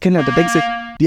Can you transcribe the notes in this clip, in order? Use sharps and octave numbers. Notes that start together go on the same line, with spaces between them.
A#3